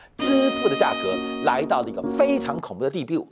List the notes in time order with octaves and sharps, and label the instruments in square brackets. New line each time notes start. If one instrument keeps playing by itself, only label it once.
[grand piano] A#3 C#4 F#4 [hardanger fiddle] D#5
[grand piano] A#3 C#4 F#4
A#3 C#4 F#4